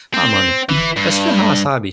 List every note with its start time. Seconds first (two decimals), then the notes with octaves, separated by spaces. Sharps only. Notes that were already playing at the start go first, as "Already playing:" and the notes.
0.14 C4
0.69 E3
0.96 G2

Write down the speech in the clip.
Ah, mano, vai se ferrar, sabe?